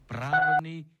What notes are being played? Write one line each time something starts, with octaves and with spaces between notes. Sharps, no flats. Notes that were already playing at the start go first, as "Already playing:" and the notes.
F#5 F#6